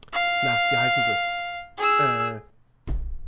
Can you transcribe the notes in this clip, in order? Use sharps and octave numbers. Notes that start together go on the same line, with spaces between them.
F5
G#4 E6